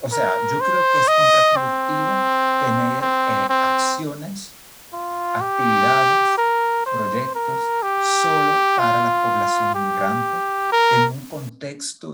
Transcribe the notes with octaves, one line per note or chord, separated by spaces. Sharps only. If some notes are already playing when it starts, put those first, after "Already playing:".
A#4
C5
D#5
C4
C4
C4
F4
G4
A#4
C5
A#4
G4
F4
G4
A#4